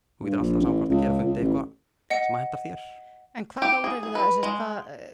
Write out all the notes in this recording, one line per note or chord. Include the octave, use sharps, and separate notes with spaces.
G2
A#1
A1
C#2
C#2
A1
D#5 F#5 C#7
G4
G#4
G#4
B4
G#3